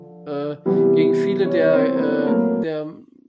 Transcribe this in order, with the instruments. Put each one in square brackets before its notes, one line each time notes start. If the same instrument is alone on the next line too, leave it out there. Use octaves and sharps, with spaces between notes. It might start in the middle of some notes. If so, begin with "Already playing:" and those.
Already playing: [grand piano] D3 F3
C3 E3 G3 B3
C#4 C#5
C4 C5
A#4
B3 B4
A4
A#2 F#3 A3 A#3 C#4 A#4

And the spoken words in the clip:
Äh, gegen viele der, äh, der